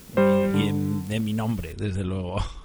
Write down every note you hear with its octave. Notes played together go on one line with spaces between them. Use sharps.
G3 C5
D3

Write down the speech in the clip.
y, y en, en mi nombre, desde luego.